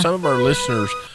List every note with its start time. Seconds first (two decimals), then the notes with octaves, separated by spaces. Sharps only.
0.23 B4
0.69 D#6